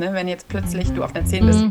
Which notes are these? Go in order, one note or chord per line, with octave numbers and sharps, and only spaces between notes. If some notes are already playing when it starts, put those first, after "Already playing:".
F#2
F3
C3
C#3
F2
F2